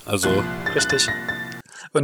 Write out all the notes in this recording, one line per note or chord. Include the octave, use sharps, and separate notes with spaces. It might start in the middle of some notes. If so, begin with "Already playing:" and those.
C2 A#2 F3 F#6
A6
F#6
A6
A#6
A6